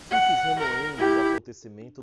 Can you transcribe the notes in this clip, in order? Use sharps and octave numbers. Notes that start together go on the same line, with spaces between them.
F#5
A#4
E4 G4